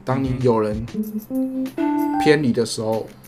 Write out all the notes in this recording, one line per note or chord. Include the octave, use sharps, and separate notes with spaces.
G#3 A3
C4
D4 E4
G5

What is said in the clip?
当你有人偏离的时候，